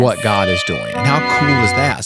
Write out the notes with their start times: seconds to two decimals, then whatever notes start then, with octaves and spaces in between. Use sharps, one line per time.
0.13 D5 D#5
0.95 F#2 B3 C7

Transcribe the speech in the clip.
what God is doing. And how cool is that?